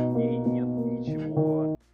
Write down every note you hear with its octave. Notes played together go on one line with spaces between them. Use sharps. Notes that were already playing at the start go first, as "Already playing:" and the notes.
Already playing: B2 D#4
A#3
B2
A#3
D#3
D#3